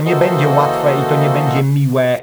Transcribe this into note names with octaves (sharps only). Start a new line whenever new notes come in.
E3 A#3 F#4 A4 C5 D#5